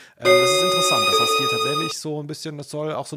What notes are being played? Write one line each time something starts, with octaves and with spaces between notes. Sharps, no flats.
F#4 C#5 D#6 C7
A4